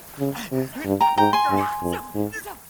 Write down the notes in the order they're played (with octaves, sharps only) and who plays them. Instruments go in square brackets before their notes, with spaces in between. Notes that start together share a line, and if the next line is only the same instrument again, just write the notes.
[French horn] C#3
C3
G2
[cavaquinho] G5 A#5
[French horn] G#2 [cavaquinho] G5 A#5
[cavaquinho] G#5 C6
[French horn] G2
F2
G#2